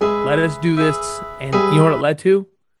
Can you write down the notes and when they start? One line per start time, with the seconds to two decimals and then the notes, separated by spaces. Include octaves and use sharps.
0.01 G#3 G#4 B4 E5
0.77 G#4 B4 E5
1.52 G3 G#4 B4 E5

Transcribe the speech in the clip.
Let us do this. And you know what it led to?